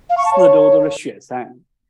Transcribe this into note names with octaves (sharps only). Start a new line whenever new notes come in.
F5
C#6
A5
C#5